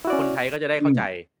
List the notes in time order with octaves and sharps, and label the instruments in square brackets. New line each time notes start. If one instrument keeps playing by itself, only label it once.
[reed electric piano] E4
F#4
D5
C#4